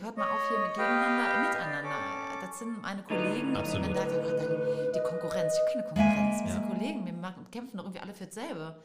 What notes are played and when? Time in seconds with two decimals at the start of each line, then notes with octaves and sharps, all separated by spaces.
0.17 C#5 D#5
0.78 G4 B4 D#5 F5 G5
1.62 D5
1.83 C#4 A4 D6
3.10 A2 D3 D#4 B4
4.94 D#5
5.96 G#3 A#3 E5 G#5